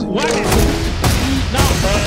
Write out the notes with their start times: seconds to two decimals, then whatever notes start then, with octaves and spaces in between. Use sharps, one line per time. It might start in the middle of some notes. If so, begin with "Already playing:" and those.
Already playing: E2 D#3 G#3
0.23 A#4
0.34 G#4
0.44 F#4
0.54 E4 G#4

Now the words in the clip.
Ouais.